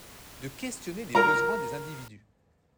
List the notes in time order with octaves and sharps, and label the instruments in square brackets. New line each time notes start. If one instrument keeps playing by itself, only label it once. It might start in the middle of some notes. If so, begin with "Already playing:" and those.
[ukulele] A#4 A#5